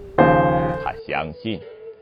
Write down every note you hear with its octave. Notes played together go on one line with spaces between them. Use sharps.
D#2 C#3 F3 C5